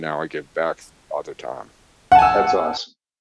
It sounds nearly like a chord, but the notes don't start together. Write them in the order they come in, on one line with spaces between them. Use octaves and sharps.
F#5 A5 G#5 E6